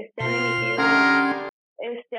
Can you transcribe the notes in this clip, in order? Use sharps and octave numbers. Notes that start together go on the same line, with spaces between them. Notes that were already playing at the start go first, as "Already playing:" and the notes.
B2 C4 F4 C6 F6
D3 G3 C#4 D#4 G#4 A#4 F#5 C6